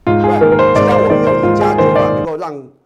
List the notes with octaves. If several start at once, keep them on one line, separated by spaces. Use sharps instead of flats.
G#2 F4
G#4
D#3 A#3 A#4
A#4
C5
G#2 D5
C5
D#3 A#3 D5
C5
G#2 F4
G#4
D#3 A#3 C5
D5